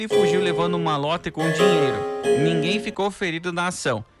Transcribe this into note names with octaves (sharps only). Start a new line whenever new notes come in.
C#2 G#2 B4 G5
D#3 E3 C#5 A5
C4 C#4 F4 G#4 D#5 E5
A#1 C#3 G#5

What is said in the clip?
e fugiu levando um malote com dinheiro. Ninguém ficou ferido na ação.